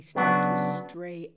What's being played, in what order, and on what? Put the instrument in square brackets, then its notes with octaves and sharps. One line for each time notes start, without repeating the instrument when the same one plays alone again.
[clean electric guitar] C#3 F#3 B3 D4 F#4